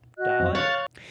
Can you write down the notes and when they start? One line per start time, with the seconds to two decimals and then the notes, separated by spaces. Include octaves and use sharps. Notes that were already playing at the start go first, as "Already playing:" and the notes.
0.18 F#4 D#5 F#6
0.39 F#2 C4
0.55 C#5 F5 F6 F#6 A6